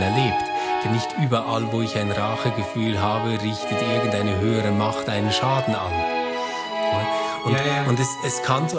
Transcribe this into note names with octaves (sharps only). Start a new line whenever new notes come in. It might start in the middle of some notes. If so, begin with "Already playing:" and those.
Already playing: D#4 F#4 A4 G#5
D#4 F#4 A4
C#4 G#4
D#5
C#4 E4 G#4
D#4 G#4
B3 E4 G#4 D#5
C#4 E4 G#4
C#5
D#4 F#4 A4 C#5
E5
B3 E4 G#4 G#5
B5
A3 E4 G#4
C#6
C#4 G#4
B5
B3 F#4 A4